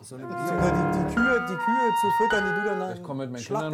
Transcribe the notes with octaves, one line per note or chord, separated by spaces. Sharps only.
F4
D1
B3 F6
A#5
G#4 F#6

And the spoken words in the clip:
So eine Bio. Die, die, Kühe, die Kühe zu füttern, die du dann Ich komme mit meinen Kindern